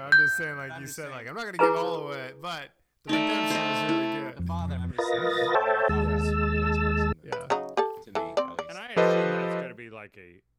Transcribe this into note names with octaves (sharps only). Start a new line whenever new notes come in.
G6
E4 G#4 B4 G#5 A#5
A3 D#4 D5
C5 D#5
E4
F2
F4 A#4 B4 D#5 A6 A#6
A4 C5 C#5 E5 G5 A5
D#2 G#3 A5 E6
B4
C#3 F#3 D#4
G4 A4 A5
E3 A4
C4 D5
D5
F3 G4 A4 B4 C5 D#5